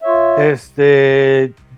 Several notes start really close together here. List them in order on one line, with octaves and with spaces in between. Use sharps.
E5 C#5 F4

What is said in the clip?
Este,